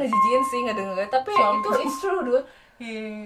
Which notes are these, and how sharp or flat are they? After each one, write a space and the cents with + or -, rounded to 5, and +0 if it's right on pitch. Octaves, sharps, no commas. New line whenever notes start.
C6 +30
C6 +20